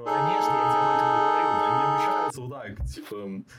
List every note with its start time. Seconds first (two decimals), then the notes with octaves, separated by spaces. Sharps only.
0.06 D#4 G#4 A4